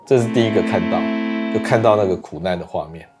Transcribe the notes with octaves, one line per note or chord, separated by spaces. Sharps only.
A3 C4 E4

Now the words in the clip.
这是第一个看到，就看到那个苦难的画面。